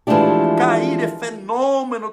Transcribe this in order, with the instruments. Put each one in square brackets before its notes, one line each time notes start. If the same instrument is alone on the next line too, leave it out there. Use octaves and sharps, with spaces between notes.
[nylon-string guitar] E3 F3 G#3 A3 D4 G4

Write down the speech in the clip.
Cair é fenômeno